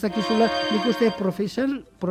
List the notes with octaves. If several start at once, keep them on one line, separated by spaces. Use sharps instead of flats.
D#4 F4 C#5 G6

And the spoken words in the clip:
dakizula, nik uste profesional,